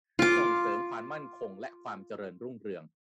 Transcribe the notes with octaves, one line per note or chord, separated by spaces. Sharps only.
F4 D6